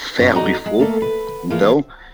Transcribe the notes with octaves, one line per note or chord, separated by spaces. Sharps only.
F#2 F4 C#5
F2 D#4 F#4 D5 A#5
G#3
A3 A#3 A4
B4
E3 F3 G#3 A#3 F4